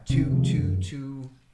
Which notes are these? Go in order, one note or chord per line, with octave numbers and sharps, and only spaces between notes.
E1 C3 D#3 C#4
C3 D#3 F3 G#3
F#2